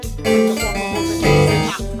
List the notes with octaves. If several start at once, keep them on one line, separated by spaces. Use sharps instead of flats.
A3 C4 G4
D4 F5
G3
E4
G2 D3 F3 G3 B3
D#3 G#3 D#4